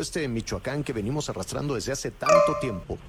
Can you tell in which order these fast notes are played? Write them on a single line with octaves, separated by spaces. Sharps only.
D6 D#5 D5 C6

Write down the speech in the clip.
este de Michoacán que venimos arrastrando desde hace tanto tiempo,